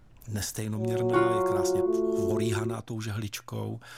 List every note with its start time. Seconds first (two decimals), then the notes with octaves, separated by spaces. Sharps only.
0.77 F#3
1.13 F4 F#4
1.87 A3